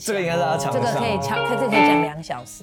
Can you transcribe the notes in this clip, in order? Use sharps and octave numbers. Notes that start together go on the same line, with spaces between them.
C#3
A#4
D4 A4 G5 A5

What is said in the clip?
这个应该是他强项。这个可以敲，可这可以讲两小时。